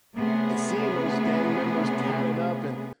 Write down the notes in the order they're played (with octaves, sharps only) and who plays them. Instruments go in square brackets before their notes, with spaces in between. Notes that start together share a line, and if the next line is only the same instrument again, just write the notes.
[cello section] C3 A3 B3 C#4 G#4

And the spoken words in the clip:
and seeing those gang members tatted up and